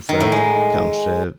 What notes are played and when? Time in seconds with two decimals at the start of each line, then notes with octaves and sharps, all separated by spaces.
0.09 D#3
0.20 A2
0.32 G#3